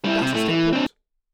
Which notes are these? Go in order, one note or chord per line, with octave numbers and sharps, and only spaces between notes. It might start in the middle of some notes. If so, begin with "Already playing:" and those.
G3 E4
C3
A2 A3
E3
C4 D4